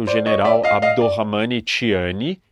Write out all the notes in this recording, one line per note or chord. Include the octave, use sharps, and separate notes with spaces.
C5 D5
C#5 D#5
D5 E5
D#5 F5
D#5 F5
D5